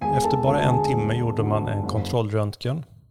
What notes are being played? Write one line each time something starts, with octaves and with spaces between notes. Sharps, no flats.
E1 G#4 G#5
A4 A5
D2 D3 A4 A5
A5
G#4 G#5
E1
D2 D3
F#1